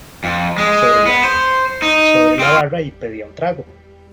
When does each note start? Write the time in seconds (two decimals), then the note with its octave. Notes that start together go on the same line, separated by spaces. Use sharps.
0.24 F2
0.58 G#3
1.06 B3
1.24 C5
1.82 D#4
2.39 C4 F4